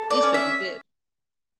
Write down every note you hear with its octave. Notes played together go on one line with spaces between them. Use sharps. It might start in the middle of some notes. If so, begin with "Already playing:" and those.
Already playing: A4
D5
C#4
E5